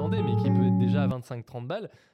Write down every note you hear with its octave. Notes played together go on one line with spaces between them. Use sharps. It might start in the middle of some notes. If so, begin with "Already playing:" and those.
Already playing: G#2 F3 F#3 A4
A2 G#4
F#3 C#4